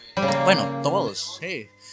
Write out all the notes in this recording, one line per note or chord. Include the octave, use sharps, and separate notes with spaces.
G3
C#3
A#3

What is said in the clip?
bueno, todos, sí.